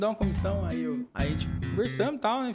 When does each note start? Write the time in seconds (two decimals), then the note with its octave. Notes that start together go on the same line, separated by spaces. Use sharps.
0.22 C#2 G3
0.37 A1 F2
0.72 B3
1.19 G1 E2 G#2 C3
1.62 F2 A#2 C#3
1.85 C3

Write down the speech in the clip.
dá uma comissão. Aí eu. Aí, tipo, conversamos e tal, né?